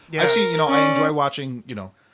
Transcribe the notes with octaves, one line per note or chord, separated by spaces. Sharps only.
A#4
C#4 D5